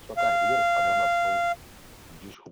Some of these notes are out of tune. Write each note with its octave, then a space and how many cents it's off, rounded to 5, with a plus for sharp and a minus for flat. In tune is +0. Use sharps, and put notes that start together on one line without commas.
F5 -15